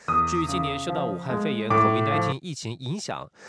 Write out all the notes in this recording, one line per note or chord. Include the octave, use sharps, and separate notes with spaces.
E2 D#6
C#3
F3
G#3
A2 D6
F3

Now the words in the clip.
至于今年受到武汉肺炎 （COVID-19） 疫情影响，